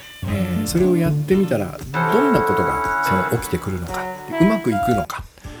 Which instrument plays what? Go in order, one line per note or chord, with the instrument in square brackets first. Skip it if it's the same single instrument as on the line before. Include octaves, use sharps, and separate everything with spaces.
[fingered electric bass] F#2
F3
A3
D2
D4
D3
[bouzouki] C3 A4 C5 [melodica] C#4 E4 F#5
[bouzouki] D#3 F3 B4
B4
[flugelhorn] F#3
E4
F5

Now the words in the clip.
えー、それをやってみたらどんなことがその起きてくるのかうまくいくのか、